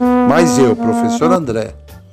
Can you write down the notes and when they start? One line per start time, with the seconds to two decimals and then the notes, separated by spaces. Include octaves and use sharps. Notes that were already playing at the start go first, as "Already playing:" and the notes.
Already playing: B3
0.34 B3
0.77 A#3
1.21 B3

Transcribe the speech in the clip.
Mas eu, professor André,